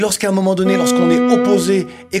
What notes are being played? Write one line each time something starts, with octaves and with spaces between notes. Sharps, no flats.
B3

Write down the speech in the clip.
lorsqu'à un moment donné, lorsqu'on est opposé et